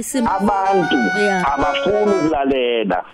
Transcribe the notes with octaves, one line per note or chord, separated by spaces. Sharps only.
D4
A#4
G4
F#5
C#4
F#4
E4